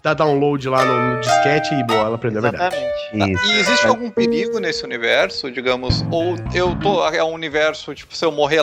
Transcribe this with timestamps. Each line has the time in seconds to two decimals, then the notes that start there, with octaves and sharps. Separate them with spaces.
0.78 A4 D5 D#5
1.27 D#4 F5 G5
1.89 E5 F#5 A#5 D#6
2.71 D5 F#5
3.35 B4
3.49 F5
3.66 D4 B4 C5 D5
4.17 A#3
5.89 A2 D#3 F3 C4
6.20 A2
6.45 B1
6.65 G#1 C#2
6.84 D#3 G3 G#3 A#3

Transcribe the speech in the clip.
dá download lá no, no disquete e boa, ela aprendeu, é verdade. Exatamente. Isso. E existe É. algum perigo nesse universo, digamos, ou eu tô, é um universo, tipo, se eu morrer